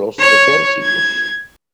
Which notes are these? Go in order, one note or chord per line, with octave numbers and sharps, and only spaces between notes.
C#5
G#6